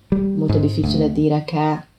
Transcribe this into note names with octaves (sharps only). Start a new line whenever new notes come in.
G3
G#2
D2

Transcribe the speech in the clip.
è molto difficile dire che